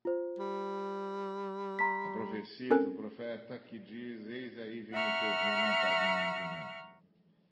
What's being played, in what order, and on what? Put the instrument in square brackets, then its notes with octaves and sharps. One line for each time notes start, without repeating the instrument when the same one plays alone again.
[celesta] F4 C5
[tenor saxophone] G3
[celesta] A#5 C6 B6
[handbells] C4 C#4 A4 A#4 G#5 F#6
[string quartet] E5 F#5 A#5 C#6 F6